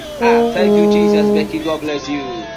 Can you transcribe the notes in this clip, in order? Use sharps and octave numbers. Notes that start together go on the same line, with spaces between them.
A#3
G#3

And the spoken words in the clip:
Ah, thank you, Jesus. Becky, God bless you.